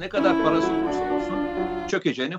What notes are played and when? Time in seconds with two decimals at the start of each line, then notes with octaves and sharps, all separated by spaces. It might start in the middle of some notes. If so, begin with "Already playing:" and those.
0.16 C#4 E4
0.39 A3
0.62 F#3
0.86 D4 F#4
1.09 D4
1.21 F4
1.33 D4
1.57 F#3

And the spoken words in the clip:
ne kadar parası olursa olsun çökeceğinin